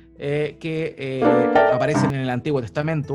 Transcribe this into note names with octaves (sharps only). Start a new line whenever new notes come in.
A#3 B3 D4 A4
A4 A#4 D5 E5 G5 A5
D#5
G2 C3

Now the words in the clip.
eh, que eh, aparecen en el Antiguo Testamento.